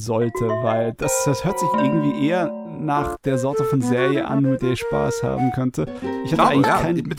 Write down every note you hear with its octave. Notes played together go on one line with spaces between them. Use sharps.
F5
F#4
E5 C6
D#5 G5
A#4 C5 G5 B5
F#3 B5
A3 D5
D4 F4 A4
C5
A4
B3
F#4
E4
A3
C5
F4
A#4
F#5
B3 C#5
C4 G4 A#4
D3 A#3 E4
D4
A#3 A4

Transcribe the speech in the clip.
sollte, weil das, das hört sich irgendwie eher nach der Sorte von Serie an, mit der ich Spaß haben könnte. Ich hatte Glaube, eigentlich ja, kein, mit